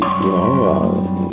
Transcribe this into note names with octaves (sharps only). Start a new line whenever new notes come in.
F#2 G3 C#5 C6